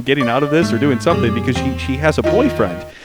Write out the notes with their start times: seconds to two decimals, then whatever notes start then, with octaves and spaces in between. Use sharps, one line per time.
0.20 D5
0.62 G#2 A3
1.10 F#2 B2 G3 G#4 D6
1.55 E2 C4
2.24 D#3 F3 D#4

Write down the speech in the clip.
getting out of this or doing something because she she has a boyfriend."